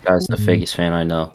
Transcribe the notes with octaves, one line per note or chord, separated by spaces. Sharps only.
F#3
A#2
G#2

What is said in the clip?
Guy's the fakest fan I know.